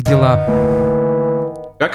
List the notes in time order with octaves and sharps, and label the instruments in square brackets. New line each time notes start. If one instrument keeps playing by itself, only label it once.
[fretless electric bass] F#2 D3 [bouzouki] D#3 B3
[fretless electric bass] D3 A3 A#3 [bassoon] E3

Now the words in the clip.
дела?» Как